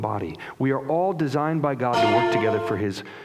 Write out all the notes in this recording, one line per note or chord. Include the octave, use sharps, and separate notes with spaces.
A3 F4